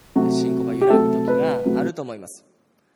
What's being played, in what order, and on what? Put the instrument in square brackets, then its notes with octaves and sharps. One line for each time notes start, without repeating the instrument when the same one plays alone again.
[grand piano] C3 F#3 A3 F#4
G4
C3 F#3 A3 A4
B4
C3 F#3 A3